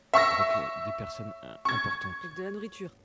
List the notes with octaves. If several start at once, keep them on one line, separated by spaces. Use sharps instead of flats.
E5 C#6 E6 A#6
C#6 G#6